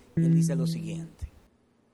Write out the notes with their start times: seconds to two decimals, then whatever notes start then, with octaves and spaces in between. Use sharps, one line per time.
0.17 E3